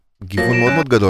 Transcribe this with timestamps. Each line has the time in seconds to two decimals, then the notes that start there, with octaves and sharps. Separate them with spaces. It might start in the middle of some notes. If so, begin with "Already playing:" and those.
0.37 F3 F#3 A#3 A#6
0.53 A#6 D7 E7
0.67 F#2 C#4 F#6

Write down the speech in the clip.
גיוון מאוד מאוד גדול.